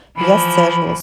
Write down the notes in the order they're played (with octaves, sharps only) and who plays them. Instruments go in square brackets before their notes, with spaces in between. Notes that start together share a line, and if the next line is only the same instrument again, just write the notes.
[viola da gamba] E3 F3 [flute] B5